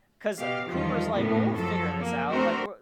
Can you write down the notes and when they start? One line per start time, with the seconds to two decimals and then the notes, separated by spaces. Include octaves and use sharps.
0.36 B2 G4 F5
0.69 E2 D#3 F3 G3 F4
1.12 D2 A2 C#3 A#3 B3
1.55 F#2 F3 F#3 A4
1.98 A#3
2.29 A3 C4 D4 F#4 A#4 C5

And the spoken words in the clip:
because Cooper's like, well, we'll figure this out. Like, we're,